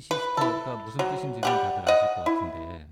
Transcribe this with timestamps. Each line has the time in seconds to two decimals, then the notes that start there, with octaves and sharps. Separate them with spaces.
0.11 B4
0.37 E4 A4
0.99 F#3
1.43 G3 G4 F#5
1.87 D#5 F#5
2.26 E4